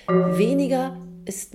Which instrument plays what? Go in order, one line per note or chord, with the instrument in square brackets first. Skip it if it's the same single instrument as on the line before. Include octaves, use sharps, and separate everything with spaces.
[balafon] F3 F#4 C#5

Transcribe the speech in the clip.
Weniger ist